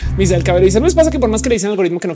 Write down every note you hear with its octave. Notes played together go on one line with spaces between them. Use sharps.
C#2 C3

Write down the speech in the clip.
Misael Cabero dice, no les pasa que por más que le dicen algoritmo que no